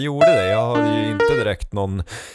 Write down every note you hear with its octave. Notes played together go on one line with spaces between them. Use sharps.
E5
D4
A#4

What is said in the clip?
gjorde det. Jag hade ju inte direkt någon